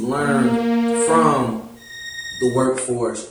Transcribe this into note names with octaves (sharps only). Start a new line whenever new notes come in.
A#3
A#6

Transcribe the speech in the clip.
learned from the workforce